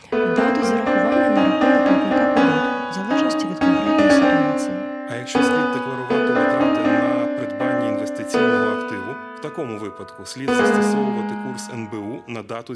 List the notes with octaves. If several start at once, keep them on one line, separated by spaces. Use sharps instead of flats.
A3 B3
A#3 C4
A#3 C4
C4 D4
C4 D4
C#4 D#4
C4 D4
C#4 D#4
C4 D4
B3 C#4
C#4 D#4
C#4 D#4
D#4
D4
C#4
C4 D4
B3 C#4
A3 B3
C4 D4
C#4 D#4
C4 D4
C4 D4
A3 B3
B3
G#3 A#3